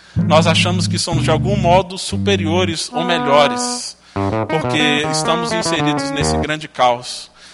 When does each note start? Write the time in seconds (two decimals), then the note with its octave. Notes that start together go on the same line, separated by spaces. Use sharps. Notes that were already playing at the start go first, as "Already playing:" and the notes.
0.16 G#2 E3 F3 G#3
1.12 D2 B2 D4
2.12 G2
2.93 B3
4.16 G2
4.32 A2
4.49 D#4
4.64 B2
4.80 B3
5.04 D#3
5.25 A#3
5.51 A3
5.65 E3
5.79 D3
5.97 C#4
6.21 D#2